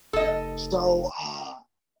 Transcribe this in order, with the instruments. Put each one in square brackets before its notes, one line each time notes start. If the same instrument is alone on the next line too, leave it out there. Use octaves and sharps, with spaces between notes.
[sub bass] F1 [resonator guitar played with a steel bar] A4 D#5